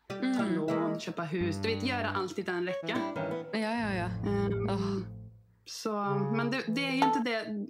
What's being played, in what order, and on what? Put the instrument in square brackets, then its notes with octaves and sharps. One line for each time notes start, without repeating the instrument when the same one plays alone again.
[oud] G3 G4
E4
G#3 A#3 E5
[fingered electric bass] G2
[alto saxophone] C#5
E3
[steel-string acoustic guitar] G3 E4 [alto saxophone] D4
[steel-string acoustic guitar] G2 D#3 C#4 [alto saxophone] E3
[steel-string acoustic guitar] B3
[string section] A1 F2
[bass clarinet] C#3
E3
[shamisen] A4